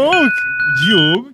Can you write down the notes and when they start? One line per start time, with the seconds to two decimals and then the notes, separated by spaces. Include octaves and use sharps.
0.13 F#6 D#7
0.60 F#6
0.83 G7
0.91 F#7
0.98 G7